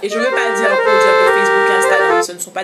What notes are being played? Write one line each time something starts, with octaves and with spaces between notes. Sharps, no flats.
D#5
D5
C5
G4 A#4
D5
C5
A#4
A4 C5
G4 A#4
C5
A#4 D5
G4 A#4
F4 A4